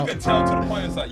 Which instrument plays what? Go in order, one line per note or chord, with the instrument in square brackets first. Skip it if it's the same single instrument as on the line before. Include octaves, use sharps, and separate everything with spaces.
[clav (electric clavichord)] F2 C3 F3 A3 C#4 [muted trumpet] F4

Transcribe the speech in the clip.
you can tell to the point it's like,